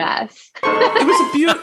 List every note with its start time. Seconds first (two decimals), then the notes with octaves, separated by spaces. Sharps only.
0.63 D#4 A4 C5 C#6
1.08 C6